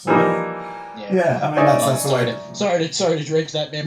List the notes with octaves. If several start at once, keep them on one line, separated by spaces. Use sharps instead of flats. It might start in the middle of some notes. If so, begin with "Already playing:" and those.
E3 F3 G3 A#3 D#4
C#4 D#4 D5 E5 G#5